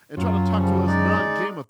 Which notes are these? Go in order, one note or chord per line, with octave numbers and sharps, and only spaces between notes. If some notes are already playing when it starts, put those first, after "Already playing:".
F#2 F#3 C#4 F4
C#3 F3 G3
G#3 D#4 D5